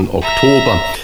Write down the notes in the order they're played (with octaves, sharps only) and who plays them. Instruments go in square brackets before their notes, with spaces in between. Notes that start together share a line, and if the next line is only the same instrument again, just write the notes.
[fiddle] E5 A#5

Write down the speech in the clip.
Oktober.